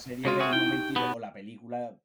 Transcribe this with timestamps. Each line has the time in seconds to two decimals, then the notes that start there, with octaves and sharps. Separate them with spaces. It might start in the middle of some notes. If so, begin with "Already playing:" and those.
0.25 C#3 G#3 F4 F#4 C#5 G#6
0.39 C4 F#4 G#4 E5 F6
0.53 D#4 E4 G5
0.68 D#4 G4
0.96 B2 B3